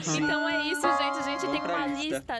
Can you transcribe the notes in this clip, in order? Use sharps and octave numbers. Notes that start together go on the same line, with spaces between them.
D4 F#6
C#4 D#5 F5 C6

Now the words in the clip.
então é isso, gente. A gente Vamos tem uma lista.